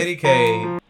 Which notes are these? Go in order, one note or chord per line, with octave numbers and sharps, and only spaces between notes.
F3 A#5
F3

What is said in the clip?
eighty k,